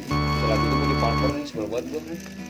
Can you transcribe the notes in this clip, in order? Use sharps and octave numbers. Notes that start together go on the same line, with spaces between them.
D2 C#6